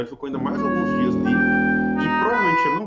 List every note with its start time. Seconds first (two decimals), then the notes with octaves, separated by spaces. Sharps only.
0.32 E1
0.58 C#5
1.26 G5
1.97 D#4
2.32 B4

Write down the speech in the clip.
ele ficou ainda mais alguns dias livre e provavelmente ele não